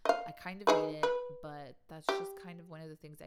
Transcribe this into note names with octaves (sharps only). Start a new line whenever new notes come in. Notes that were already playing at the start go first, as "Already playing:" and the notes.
D#5 F5
D#4 G#4 B4
B4
G4